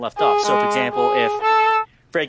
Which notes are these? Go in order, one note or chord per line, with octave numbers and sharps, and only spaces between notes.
G#4
G#3
G#4
A4 E6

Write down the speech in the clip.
left off. So, for example, if Fred